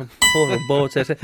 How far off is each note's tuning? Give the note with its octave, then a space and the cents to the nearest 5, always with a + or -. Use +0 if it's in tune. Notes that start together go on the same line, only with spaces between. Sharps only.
B5 +10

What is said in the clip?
and, hose and Bolts, ja se